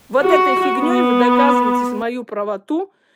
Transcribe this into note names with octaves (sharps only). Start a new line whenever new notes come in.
F#4
B3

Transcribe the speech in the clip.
Вот этой фигней вы доказываете мою правоту,